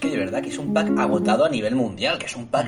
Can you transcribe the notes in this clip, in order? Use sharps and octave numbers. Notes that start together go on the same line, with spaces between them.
C#4 F4
F4
D4
G#3
C#4 F4
F#3 F4
G#3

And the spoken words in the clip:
que de verdad que es un pack agotado a nivel mundial, que es un pack